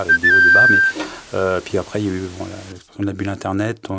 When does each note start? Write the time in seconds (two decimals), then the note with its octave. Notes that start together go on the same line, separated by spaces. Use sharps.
0.09 G6
0.23 A6
0.30 G6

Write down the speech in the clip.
avec des hauts, des bas. Mais euh, puis après, il y a eu bon, l'explosion de la bulle Internet.